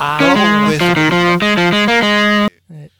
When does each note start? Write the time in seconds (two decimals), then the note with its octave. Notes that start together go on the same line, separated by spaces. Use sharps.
0.20 C#4
0.36 G#3
0.81 F3
0.96 D#3
1.12 F3
1.42 G#3
1.57 F3
1.73 G#3
1.88 A#3
2.02 G#3